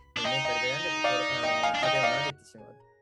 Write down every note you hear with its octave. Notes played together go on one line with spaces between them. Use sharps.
D4
D#4 D#5 G5
D#5 G5
D5 F5
D#5 G5
F5 G#5
D4
D#4 D#5 G5
D#5
D5 F5